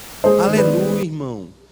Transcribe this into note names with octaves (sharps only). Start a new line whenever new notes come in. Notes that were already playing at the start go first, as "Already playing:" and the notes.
G#3 G#4 C5
D#3
B4 D5
B3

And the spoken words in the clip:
Aleluia, irmão.